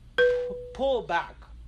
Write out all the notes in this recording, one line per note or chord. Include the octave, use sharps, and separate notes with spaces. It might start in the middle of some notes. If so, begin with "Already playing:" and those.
B4